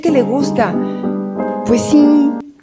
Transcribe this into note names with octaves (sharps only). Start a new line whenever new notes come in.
D3 G3 C4 D#4 G#4
D3 G3 C4 D#4 G#4
G3 B3 D4 G4
G3 B3 D4 G4
G#3 B3 D#4 G#4 C5
G#3 B3 D#4 G#4 C5
A#3 D4 G4